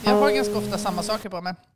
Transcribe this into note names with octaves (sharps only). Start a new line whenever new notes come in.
G#3